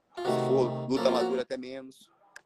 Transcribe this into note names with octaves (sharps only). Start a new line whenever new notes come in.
F4
C3 D#3 A3 F#4
F3 A#3 C#4 A4
F4
A4
F#4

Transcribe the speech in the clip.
Se for luta amadora, até menos.